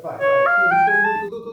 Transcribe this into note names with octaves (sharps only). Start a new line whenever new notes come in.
C#5
F5
G5
G#5
A5